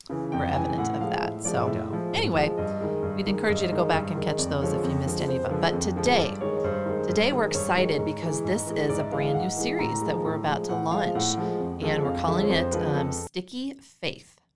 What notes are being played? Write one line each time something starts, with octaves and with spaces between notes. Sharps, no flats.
C#3 E3
F2 G5
C#3 E3 G#5
A2 F#5
F3 G#3 F5
A2 E5
F3 G#3 D5
A2 E5
F3 G#3
A2
F3 G#3
G2 D#5
D#3 G#3
G2
D#3 G#3
G2 D#5
D#3 G#3
G2
D#3 G#3
F2 D5
D3 F3 G#3 C#5
F2
D3 F3 G#3
F2 C5
B4
D3 F3 G#3
F2
D3 F3 G#3
G2 D5
D#3 G#3 C#5
C#5
G2 C5
D#3 G#3
G2
D#3 G#3
G2 C#5
D#3 G#3
G#2
E3 G#3
G#2
E3 G#3
G#2 D5
E5
E3 G#3 F5
F5
G#2 F#5
E3 G#3
A2 A#5
F3 G#3
A2
F3 G#3
A2 F#5
F3 G#3 F5
A2 F#5
F3 G#3
F2
D3 F3 G#3
F2 F5
D3 F3 G#3 E5
C#5
F2 C5
D3 F3 G#3 B4
F2 A4